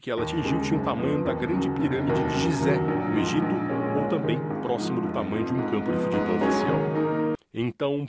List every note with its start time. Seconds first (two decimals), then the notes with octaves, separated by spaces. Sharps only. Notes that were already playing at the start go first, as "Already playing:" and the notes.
0.18 D#2
0.45 C#3 G#3
0.72 F#1
0.98 F2 F3 B3
1.25 D#2
1.52 C#3 F#3
1.79 F1
2.07 D#2 D#3 F#3
2.33 F#2
2.61 D#3 F#3
2.88 A#1
3.15 G#2 F3
3.42 A#1
3.69 A#2 G#3 C#4
3.96 G#2
4.23 D#3 G#3
4.50 G#1
4.78 G#2 F3
5.05 F1
5.32 F2 F3
5.58 G#2
5.86 F3 B3
6.13 G#2
6.41 F#3 C#4 G#4 C#5
6.67 D#3
6.95 A#3 D#4 A#4